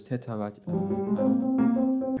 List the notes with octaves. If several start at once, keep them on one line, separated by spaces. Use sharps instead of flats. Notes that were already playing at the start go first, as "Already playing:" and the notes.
Already playing: G3
F3
G3
G3
G#3
C4
A#3
C4
A#3
C4
C4